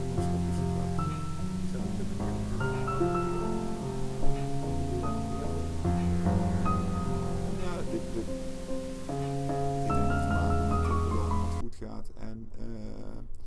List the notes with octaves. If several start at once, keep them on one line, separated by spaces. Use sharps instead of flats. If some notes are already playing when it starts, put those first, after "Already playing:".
Already playing: F2 C3
F2
C3
D#3 E6
F#2
G#1
G#1
C3 F6
E6
F3
E6
A3
C3
C#3
E2
A3 D#6
E2
F2
G1
G1 D#6
C3
G3
C4
C4
C4
C#3
C#3
E1 E6
F6
E2 F6
E6
E1 D#6
D6
C#6
E1 C6
B5